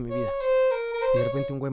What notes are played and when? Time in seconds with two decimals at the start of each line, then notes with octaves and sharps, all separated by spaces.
0.10 C#5
0.41 C5
0.71 A#4
0.94 A#4
1.02 C5
1.17 C#5
1.33 C#5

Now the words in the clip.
mi vida. Y de repente un güey